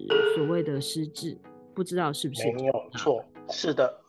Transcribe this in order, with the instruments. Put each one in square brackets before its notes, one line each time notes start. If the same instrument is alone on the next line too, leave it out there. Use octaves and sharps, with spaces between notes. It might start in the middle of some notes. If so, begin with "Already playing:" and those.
[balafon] G#4 A4